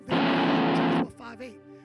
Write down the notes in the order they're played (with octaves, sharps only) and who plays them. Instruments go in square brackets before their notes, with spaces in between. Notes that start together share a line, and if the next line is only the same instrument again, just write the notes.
[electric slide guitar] E3 F3 A3 B3 C#4